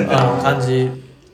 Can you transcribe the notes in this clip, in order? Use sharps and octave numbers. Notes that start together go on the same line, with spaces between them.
G3 B3